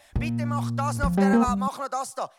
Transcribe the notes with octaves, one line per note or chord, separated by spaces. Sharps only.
A#2
F3
G3
A#3
G3